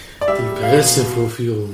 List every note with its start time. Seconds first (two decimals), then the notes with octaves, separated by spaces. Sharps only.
0.21 D5
0.28 G3 E5
0.52 G3
0.63 F5
0.75 B2
0.99 B2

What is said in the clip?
die Pressevorführung